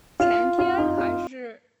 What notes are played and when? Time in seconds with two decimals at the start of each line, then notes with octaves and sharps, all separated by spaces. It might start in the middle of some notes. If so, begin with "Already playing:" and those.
0.20 F4
0.59 F4
0.78 D#4
0.98 F4